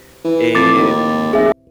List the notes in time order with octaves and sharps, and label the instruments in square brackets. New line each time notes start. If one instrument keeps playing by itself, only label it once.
[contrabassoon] E3
[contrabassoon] F2 [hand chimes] D6 A6
[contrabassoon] D#2
[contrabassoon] F1 [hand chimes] G#4 E5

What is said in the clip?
em,